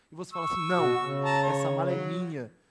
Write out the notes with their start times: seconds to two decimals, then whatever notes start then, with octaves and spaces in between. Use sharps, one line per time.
0.33 C#6 E6
0.77 B2 F#4
1.01 C#3
1.25 A5 A#5
1.43 C#5
1.86 F#3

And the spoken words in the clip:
E você fala assim: não, essa mala é minha,